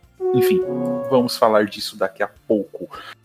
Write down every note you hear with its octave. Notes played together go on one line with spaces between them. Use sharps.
F#4
C#3 F3 B3 C#5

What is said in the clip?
Enfim, vamos falar disso daqui a pouco.